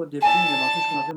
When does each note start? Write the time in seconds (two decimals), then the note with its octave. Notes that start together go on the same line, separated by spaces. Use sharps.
0.22 E4 D5 G#5 A5